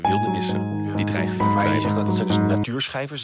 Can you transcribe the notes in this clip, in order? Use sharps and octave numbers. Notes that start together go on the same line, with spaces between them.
G#2 G#5
F#3
G#2
D#3
G#2
F#3
G#2 B5
D#3
G#2
F#3
G#2